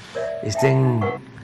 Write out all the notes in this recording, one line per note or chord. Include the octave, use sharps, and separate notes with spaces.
A#4 C#5 D5 E5
E5 G5 A5
D#4
A#4 B4 F5 F#5 C#6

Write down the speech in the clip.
estén